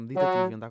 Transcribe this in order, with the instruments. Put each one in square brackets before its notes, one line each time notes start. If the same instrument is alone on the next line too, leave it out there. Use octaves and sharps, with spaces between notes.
[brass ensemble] F#3